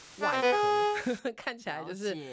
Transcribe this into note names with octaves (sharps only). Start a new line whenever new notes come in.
D4
C4
B3
G#4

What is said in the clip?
外壳看起来就是